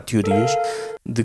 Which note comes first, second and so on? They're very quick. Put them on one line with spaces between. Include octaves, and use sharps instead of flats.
A4 A#4 F5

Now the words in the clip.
teorias de